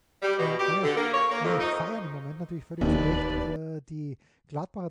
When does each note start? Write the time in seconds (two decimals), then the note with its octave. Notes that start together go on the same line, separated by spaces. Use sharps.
0.22 G3
0.39 B2
0.59 G4
0.83 D3
0.96 A#3
1.12 C#5
1.31 A#3
1.43 F2
1.60 D#4
2.81 D1 D#2 D#3 B4 D5